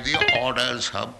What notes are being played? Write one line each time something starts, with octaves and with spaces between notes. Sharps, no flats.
G5
G#4
F5
D#5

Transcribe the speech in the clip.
the orders of